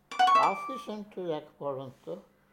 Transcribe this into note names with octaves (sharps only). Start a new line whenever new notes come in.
D6
F#5
C#6
E5
D6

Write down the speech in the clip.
ఆఫీస్ అంటూ లేకపోవడంతో